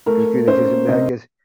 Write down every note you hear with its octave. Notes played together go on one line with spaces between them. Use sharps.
A3 A#4
C#4 C5
C3 D#5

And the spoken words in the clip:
Çünkü neticesinde herkes